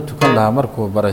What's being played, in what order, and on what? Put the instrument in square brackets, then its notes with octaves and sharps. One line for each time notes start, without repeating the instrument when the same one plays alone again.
[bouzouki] D#3 G#3